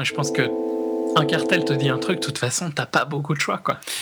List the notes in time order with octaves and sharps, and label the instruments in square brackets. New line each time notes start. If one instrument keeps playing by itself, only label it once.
[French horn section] B3 C4 E4 A4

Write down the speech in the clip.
Et je pense que un cartel te dit un truc, de toute façon, t'as pas beaucoup de choix, quoi.